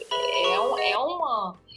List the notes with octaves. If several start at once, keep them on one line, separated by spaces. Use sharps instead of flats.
G#4 B4 E5 B5
B5
B5
G#4 B4 E5 C#6
G#4 D#5 F#5